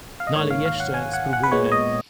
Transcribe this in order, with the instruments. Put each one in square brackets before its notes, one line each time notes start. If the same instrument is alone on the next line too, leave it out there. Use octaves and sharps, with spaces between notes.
[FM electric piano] F5
D#5
G#2 D#3 A#3 C#5
F5
F5
F#5
G#5
F#5
F#5
B4
A#2 G#3 B3 C#5
D#5